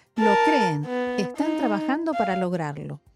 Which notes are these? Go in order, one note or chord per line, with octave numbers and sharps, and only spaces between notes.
A#4 A5
B3
D#4
F5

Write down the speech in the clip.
Lo creen. Están trabajando para lograrlo.